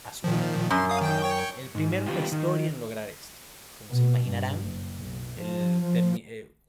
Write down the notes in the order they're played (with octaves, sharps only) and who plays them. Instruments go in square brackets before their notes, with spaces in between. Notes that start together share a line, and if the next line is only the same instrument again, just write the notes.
[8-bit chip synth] A#2 D#3 F3
[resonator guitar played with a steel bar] F#2 [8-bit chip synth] C6
[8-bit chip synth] F5 D#6
D#3 G5 G6
C#5 G5 C#6
[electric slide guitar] G#2
D#3 G3 B3 F4 G4
D#3
[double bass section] B2
G2
F#1
B1
F3
F3